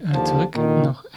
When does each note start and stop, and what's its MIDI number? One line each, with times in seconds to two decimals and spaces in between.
0.13 0.43 39
0.13 0.43 50
0.13 0.43 53
0.13 0.43 67
0.13 0.43 81
0.56 0.84 46
0.56 0.84 50
0.56 0.84 51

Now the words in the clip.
äh, zurück nach